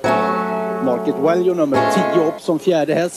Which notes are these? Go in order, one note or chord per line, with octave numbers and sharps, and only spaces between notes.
F#3 A3 C#4
G#3 A3 C#4 F4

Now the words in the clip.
Market Value nummer 10 upp som fjärde häst.